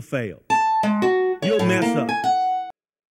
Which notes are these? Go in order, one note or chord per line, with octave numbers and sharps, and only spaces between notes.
A5
G#3
F#4
C#5
A2
A#3
G#5
F#5